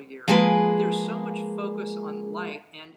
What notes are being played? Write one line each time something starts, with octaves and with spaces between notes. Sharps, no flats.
F3 G#3 A#3 G#4 B4